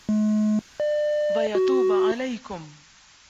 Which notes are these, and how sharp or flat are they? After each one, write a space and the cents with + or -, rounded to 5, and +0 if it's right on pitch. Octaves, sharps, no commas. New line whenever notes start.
G#3 +45
D5 +30
F#4 +20